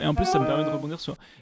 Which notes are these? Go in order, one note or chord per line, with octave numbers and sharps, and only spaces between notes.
A#3
F#4
G4
D#3